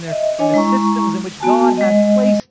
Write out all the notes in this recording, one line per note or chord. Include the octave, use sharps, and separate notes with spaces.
D#5 E5
D4 C#5 D#5 G#5
G#3 E4 A#5 C#6
B3 F#4 G#5 A5
G#3 D#5